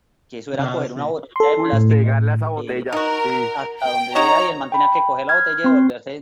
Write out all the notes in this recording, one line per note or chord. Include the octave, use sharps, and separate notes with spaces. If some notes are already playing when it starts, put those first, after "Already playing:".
A4 C6
A2
D#4 F#4 A#4
G5
D#4 F#4 C#5 D#5 A#5
G5 B5
F6 G#6
C4 C6